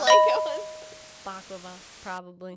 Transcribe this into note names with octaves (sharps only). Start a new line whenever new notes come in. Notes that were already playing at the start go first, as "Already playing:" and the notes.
D#5 B5